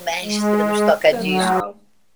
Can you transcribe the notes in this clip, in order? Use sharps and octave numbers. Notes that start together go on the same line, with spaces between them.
G#3
F#3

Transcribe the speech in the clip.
mestre nos tocadiscos.